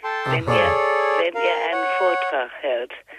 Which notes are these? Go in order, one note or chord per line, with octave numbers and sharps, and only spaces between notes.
A4 G5 A5 C6
G#4 A4 C#5 D5
A#4 F5
C#5 F#5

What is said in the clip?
Wenn er, wenn er einen Vortrag hält,